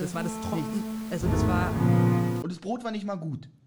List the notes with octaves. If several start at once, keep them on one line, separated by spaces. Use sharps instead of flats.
A3
G#1 E2 A2 D#3 A3
A#2 C#3 F3 B3